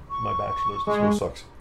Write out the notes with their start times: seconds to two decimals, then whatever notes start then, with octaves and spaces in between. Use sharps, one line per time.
0.11 C#6
0.87 G#3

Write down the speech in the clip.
my bachelor's degree. School sucks.